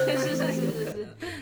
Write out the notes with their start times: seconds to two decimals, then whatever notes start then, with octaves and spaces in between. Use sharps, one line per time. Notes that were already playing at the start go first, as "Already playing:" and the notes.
Already playing: C#3 C5
0.29 E3 A3 C4
0.69 D#3